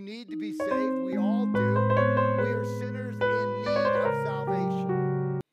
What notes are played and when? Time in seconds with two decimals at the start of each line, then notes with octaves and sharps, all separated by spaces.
0.29 D#4
0.60 C#5
0.71 C4 C5
1.13 G#3
1.54 A2 B4
1.76 C5
1.90 C5
1.97 B3 C#5
2.17 C5
2.38 G#4 B4
2.80 G#3
3.21 F4 B4
3.63 G#3 D5
3.76 C#5
3.85 C5
3.95 B4
4.05 C#3 A#4
4.47 F#3 G4
4.88 C#3 F#4